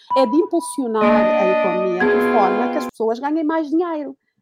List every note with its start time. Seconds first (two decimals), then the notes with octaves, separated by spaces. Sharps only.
0.10 B5
1.02 A#3 D4 D#5
2.00 B2 B3 C4 F4 G#4 G#6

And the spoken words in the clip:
é de impulsionar a economia por forma que as pessoas ganhem mais dinheiro.